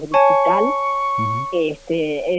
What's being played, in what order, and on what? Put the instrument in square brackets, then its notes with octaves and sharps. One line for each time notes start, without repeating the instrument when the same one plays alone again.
[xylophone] C#5 G#5 A5 [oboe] C#6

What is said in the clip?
digital. este,